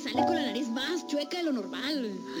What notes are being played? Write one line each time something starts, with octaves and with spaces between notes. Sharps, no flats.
B3 D4 F#4 D5 F#5 G#5